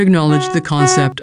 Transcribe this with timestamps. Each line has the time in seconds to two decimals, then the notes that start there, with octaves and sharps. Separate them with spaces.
0.30 F#4
0.79 F#4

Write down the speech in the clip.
acknowledged the concept